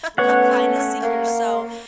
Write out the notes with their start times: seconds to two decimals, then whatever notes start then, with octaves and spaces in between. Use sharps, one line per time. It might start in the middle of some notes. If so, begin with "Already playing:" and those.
0.18 A3 B3 C#4 C#5 F#5
1.03 A#3